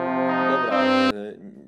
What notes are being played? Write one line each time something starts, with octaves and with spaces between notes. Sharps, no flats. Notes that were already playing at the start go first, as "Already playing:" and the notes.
Already playing: C3 F3
D#4
G2 G3 C4